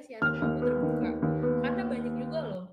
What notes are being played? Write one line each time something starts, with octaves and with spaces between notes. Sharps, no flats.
D#2 F6
D#2
B3
D#3
D#2
D#2
B3